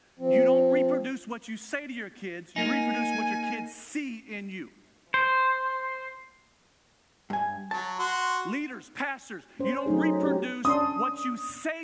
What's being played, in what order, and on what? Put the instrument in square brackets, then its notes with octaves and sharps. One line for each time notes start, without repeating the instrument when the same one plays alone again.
[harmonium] F3 C4
[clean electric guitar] A#3 D#4 [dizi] G#5
[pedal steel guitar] C5
[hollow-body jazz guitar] G2 G#5
[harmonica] F#3 [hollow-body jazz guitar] A5
[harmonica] F#4 C6
[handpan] C#4 C5
F#3 A3 D#4 G#4
C#4 G4
[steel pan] C#4 D4 C6 [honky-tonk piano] D#6